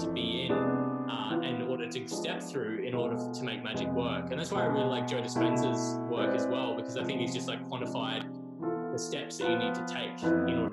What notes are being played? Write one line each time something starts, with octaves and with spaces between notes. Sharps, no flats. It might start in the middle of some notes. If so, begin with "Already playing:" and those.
Already playing: F2 E3 A3 D4
C3 G#3 B3 D4 G#4
E3 B3 F4
F3 G#3 B3 D4 G#4
B2 G#3 B3 F4 A4
F2 C3 G#3 B3
B2 G#3 B3
B2 A3 E4
G#3 C4 E4 B4 D5
C3 F3 G#3 B3
C3 F3 G#3 D4
E3 B3 F4 A4
F3 B3 F4 B4
F2 E3 B3 E4 B4